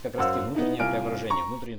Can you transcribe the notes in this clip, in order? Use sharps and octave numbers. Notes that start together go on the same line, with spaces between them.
F#2 C5 F5 F#5 E6
B3 D#4 E4
C2 F4 G#5 F6 D7
A#5 C#6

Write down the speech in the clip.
как раз-таки внутреннее преображение, внутреннюю